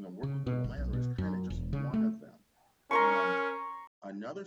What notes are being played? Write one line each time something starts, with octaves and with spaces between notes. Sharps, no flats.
C#3
B2
G1
B1
B2
F#2
E1
C#3
A3
C#4 A#4 A#5 C6 C#6